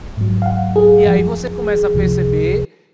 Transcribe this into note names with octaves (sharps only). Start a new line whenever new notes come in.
G#2 F#3
F5
F#5
G#4
F#2 F3
C#2 C3 F3